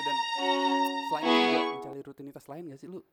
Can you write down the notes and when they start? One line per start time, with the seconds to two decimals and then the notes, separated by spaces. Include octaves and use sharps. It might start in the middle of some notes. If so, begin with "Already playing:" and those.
Already playing: A#5
0.35 C#4 F#4
1.22 B3 E4 G#4 C#6